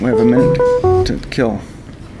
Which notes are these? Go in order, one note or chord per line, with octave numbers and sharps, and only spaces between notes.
A4
C#3 E3 B4
B4
F#2 F#4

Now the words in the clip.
We have a minute to kill